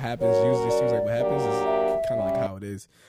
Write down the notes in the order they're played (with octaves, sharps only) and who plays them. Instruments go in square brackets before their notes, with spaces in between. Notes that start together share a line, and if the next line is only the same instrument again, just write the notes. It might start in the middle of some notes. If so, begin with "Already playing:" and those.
[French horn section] F#3 C#4 F#4 A#4 [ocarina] C#5
[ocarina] D5
[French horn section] F#3 A#3 D4 G4 A#4
[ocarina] E5
[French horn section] G3 C#4 G4